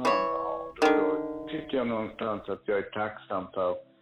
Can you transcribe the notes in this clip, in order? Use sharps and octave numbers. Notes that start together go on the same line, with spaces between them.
E3 C#5
D3 D#3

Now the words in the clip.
andra har det. Och då tycker jag någonstans att jag är tacksam för